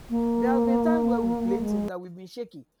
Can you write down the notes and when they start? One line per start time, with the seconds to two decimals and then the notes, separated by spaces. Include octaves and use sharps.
0.10 A#3
1.62 G#3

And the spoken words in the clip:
There have been times where we've played teams that we've been shaky